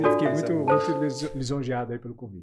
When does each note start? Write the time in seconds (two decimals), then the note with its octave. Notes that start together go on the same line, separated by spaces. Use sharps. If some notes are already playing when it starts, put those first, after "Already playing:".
0.04 D4 F4 F#4 A4 D5
0.26 E5
0.68 A4 C5 A5